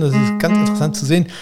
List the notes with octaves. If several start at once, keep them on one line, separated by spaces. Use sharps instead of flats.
G#3
G#3